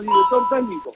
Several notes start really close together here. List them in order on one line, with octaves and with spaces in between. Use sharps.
A#5 B5 E6